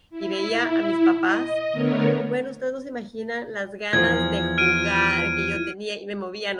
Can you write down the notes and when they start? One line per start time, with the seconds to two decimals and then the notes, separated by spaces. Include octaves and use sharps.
0.10 E4
1.19 D#5
1.72 D3 A3 B3 A#4 C#5
3.93 E2 F3 G#6
4.58 F6 D7 D#7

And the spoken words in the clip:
y veía a mis papás bueno, ustedes no se imaginan las ganas de jugar que yo tenía y me movían